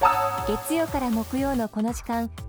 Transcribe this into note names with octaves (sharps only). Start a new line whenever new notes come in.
C#5 F#5 A5 A#5 D#6 E6